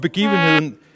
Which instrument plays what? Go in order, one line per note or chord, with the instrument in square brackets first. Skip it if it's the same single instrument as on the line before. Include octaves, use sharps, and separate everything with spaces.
[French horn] C#4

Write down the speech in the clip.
begivenheden